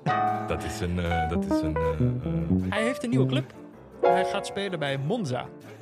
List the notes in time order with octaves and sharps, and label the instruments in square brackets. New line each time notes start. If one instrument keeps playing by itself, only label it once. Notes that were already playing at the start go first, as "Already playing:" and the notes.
[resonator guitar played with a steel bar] A2 G#3 F#5
[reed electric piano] F#5
G3
D#4
B4
B2
E3
F#2
D5
C3
[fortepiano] F#4 B4 C#5 F5 G#5